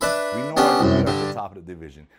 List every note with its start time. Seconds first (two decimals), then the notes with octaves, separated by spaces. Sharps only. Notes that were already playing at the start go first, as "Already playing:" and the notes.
0.01 D4 B4 E5 B5
0.57 B3 C#4 D4 G4
0.79 C2 F#2
1.07 G2 D3